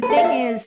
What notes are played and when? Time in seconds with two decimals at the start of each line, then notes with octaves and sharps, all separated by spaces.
0.02 B4
0.10 A4
0.17 F5
0.24 E5